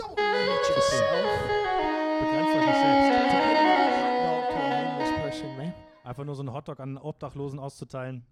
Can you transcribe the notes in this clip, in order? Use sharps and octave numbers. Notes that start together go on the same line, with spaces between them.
G#4
B4
C#5
C#5
C#5
D#5
C#5
B4
G#4
G#4
F#4
D#4
D#4
C#4
B3
C#4
D#4
D#4
F#4
C#4
B3
B3
D#4
C#4
B3
D#4